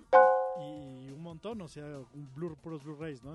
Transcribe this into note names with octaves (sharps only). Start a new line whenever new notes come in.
C5 F#5 G#5 C6 F#6